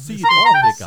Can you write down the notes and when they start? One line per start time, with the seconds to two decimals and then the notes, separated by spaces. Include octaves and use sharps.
0.24 A#5
0.30 C6
0.46 A#5
0.54 G5
0.63 A5